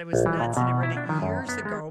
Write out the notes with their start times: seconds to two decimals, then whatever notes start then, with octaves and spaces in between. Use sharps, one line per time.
0.13 A#1
0.26 E3
0.40 A#2
0.57 B2
0.83 E4
0.97 D4
1.09 D#3
1.22 F#2
1.49 B3
1.65 G#3